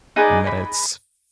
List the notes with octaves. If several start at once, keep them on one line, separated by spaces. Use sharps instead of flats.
D#4 G#4 B4 D5
B5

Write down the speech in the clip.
Wir haben es